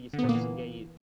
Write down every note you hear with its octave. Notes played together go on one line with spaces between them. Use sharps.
D3
B3
A#2
A#3
E3